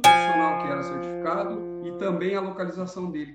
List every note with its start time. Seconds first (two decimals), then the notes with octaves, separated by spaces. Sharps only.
0.04 F3 G#5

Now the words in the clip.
profissional que era certificado e também a localização dele.